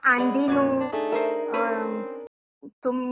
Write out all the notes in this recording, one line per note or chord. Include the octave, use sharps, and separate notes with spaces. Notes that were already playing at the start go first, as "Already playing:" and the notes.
G#3 C4 C#5 D5 F#5 B5
F2 A#2 F#4 B4 C#5 D5
D4
A3 D4 D#4 G#4
A#4 C5 D#5 E5
C4 C#4 B4 C#5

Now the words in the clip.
આંધીનું તુમ